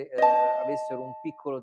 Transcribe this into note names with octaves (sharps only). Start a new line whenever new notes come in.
D#5 A5